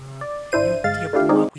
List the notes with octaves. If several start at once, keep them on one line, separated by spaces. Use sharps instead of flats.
D5
G#1 D4 E4 C5 D#7
G1 G#3 F5 A6
A3 D4 E4 F4 G4 F5
G#3 C4 D#4 G#4 D5